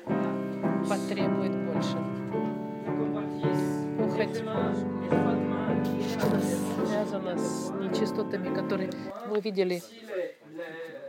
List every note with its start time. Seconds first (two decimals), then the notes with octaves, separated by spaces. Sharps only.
0.07 C3 E3 G3 C4 D#4
0.63 C3 E3 G3 C4 D#4
1.19 C3 E3 G3 C4 D#4
1.75 C3 E3 G3 C4 D#4
2.31 D3 F#3 A3 D4
2.87 D3 F#3 A3 D4
3.42 D3 F#3 A3 D4
3.98 D3 F#3 A3 D4
4.54 G2 D3 F3 G#3 B3
5.11 G2 D3 F3 G#3 B3
5.66 G2 D3 F3 G#3 B3
6.22 G2 D3 F3 G#3 B3
6.78 D#3 F#3 A3 C4
7.34 D#3 F#3 A3 C4
7.89 D#3 F#3 A3 C4
8.46 D#3 F#3 A3 C4